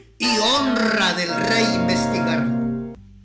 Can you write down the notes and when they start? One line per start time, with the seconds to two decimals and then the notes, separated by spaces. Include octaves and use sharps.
0.23 A#2 D#5 A5
0.59 A3 C#4
1.29 C3 A#3 D#4 C#5 F5